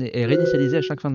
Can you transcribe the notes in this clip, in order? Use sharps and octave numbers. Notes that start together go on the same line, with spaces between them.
F4
C5
F#4
B4
F#4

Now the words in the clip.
est, réinitialisée à chaque fin de